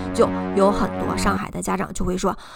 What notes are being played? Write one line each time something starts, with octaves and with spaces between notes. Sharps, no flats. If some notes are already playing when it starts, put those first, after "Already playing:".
Already playing: F#2
F#2
F#2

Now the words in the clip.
就有很多上海的家长就会说，